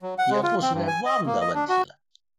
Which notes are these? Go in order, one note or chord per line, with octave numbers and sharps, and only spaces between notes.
F#3
F#5
G#3
F4
C4
G2
G#5
D#5
A#3
D#5
D4
F#4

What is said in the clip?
也不存在忘的问题了。